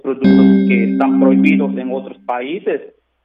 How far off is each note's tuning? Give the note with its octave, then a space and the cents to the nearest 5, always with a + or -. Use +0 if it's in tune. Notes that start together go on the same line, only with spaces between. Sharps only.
G3 +0 C4 +40